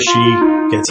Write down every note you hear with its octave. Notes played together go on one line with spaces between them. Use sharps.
F4
F4
D#4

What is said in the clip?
she gets